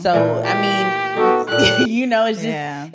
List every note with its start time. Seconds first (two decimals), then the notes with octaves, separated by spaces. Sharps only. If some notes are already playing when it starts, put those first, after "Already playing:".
0.13 A#2 E3 A3
0.45 G4
1.17 B3 D#4 F#4 A4
1.48 A#2 G4 A4 F#6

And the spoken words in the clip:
So I mean, you know, it's just Yeah.